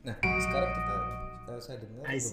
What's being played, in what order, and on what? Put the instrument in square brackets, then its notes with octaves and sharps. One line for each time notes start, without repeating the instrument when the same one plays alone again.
[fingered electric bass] A#1 F#3 G#3 [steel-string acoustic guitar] F#4 [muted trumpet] D#5 [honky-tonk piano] D7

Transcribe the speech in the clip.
Nah, sekarang kita eh, saya dengar ICC.